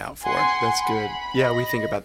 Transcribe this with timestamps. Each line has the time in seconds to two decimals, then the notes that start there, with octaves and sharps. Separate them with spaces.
0.24 F#5 G#5 C6
0.80 B5
1.38 D#5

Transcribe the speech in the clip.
out for. That's good. Yeah, we think about